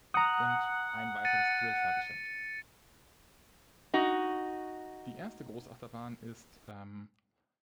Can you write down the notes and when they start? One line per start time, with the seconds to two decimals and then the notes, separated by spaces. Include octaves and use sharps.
0.14 F#5 A#5 D#6
1.25 A6 C#7 D#7
3.94 D#4 F#4